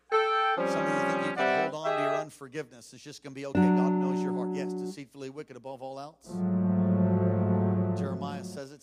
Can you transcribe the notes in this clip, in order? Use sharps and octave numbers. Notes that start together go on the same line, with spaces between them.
A4 G5
F3 G3 C4 C#4
G3 C4 B4 D5 E5 F#5
G4 G#4 D#5 E5
F#3 D4
G#2 F3 F#3 A3